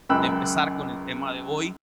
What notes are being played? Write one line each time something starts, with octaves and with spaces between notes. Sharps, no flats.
C#2 F#2 G5 B5 E6 F#6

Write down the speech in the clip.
de empezar con el tema de hoy.